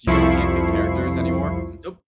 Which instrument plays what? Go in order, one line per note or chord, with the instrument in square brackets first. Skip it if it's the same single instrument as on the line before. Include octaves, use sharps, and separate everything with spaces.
[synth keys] C2 F2 F3 E4 C#6 C7